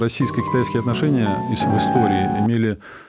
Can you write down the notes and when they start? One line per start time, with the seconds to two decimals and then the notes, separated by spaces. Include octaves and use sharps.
0.21 G2 D#3 G3 C6
0.30 C#6
0.40 C6
0.48 B5
0.91 B2 F#3 A3
1.26 A5
1.60 G2 D#3 F#3 A3 C#4 G#5
1.70 G5
1.78 G#5
1.87 G5
1.96 F#5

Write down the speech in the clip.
российско-китайские отношения в истории имели